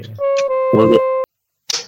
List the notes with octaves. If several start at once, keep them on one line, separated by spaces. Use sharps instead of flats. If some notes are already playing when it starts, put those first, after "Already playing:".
C#5
C5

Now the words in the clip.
iya. Gua-